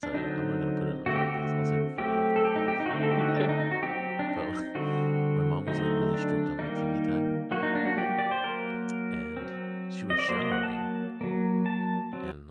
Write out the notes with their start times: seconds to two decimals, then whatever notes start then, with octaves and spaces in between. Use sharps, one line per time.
0.03 D4
0.14 D3 F#3 C4 D#4
1.06 D3 A3 C4 F#4
1.16 G4
1.26 F#4
1.98 F#3 A3 C4 G4
2.36 A4
2.45 G4
2.56 D#4
2.68 G4
2.80 D#4
2.86 F#4
2.91 D3 A3 C4 D#4
3.03 A4
3.11 G4
3.20 F#4
3.29 D#4
3.36 D4
3.49 D#4
3.60 D#4
3.71 F#4
3.83 F#3 C4 G4
4.19 D4
4.29 D#4
4.75 D3 G3 C4 F#4
5.67 D3 F#3 A3 C4 D#4
6.14 D4
6.59 D#3 G3 A#3 D#4
7.51 F#3 A#3 F#4
7.63 D#4
7.75 D4
7.86 F#4
7.98 G4
8.18 D5
8.31 C5
8.44 F#3 A#3 A#4
9.37 F#3 C4
10.10 D#5
10.19 D5
10.28 F#3 A#3 C5
10.39 D#5
10.52 F#5
10.63 A5
11.21 F#3 A#3
11.66 A5
12.13 F#3 C4